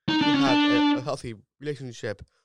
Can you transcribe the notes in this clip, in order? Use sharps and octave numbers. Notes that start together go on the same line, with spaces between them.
D#4
D4
C#4
D4